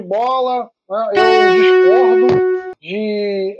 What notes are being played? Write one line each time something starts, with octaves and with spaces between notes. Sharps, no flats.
F#4 F#5